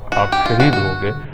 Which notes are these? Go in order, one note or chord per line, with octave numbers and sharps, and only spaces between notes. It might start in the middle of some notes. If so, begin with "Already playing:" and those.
F#4
G4
F4
F#4
F#4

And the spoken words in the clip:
آپ شہید ہو گئے،